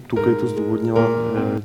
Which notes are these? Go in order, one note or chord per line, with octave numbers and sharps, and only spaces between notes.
G#2 A#4
G#3
A#2 A#4
C4